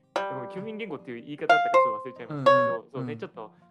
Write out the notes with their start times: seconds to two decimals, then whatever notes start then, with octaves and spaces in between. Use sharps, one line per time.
0.16 G3
1.49 F5
1.74 C5
2.46 C#5